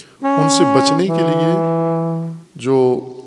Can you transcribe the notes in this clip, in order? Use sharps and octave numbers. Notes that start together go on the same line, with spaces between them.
C#4
E3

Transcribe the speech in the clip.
ان سے بچنے کے لیے جو